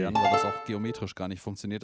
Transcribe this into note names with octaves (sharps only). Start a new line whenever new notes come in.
A5
F5
A4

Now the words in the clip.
werden, weil das auch geometrisch gar nicht funktioniert.